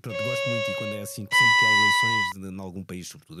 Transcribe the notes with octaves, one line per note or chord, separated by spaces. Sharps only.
C#5
B5